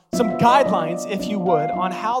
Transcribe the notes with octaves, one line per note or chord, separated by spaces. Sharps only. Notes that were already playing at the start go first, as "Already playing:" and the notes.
F#3 B3 D4 F4 E5
E5
D#5
F#3 B3 D4 F4 D5
F#3 B3 D4 F4 D5
F5
F#3 B3 D4 F4 E5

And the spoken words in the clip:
some guidelines, if you would, on how